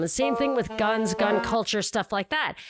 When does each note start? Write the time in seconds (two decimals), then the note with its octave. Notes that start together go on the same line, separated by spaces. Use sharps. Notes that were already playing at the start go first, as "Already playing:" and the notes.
0.21 A#3
0.69 A3
1.18 G3 A#3
1.31 F#3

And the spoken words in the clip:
The same thing with guns, gun culture, stuff like that.